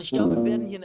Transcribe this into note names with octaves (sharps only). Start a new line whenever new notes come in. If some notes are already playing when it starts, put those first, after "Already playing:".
C3
G#2
F2
E2
A#2